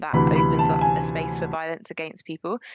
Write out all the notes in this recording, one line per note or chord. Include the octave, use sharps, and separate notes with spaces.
D2 C3 E3 B5
B5
A5
G#5